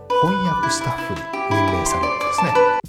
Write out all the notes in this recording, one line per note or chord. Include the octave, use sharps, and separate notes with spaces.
B4
B4
D5
E4
E4
E4
E4
G4
E4
G4
C6
D5
D5
A5
B4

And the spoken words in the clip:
翻訳スタッフに任命されるんですね。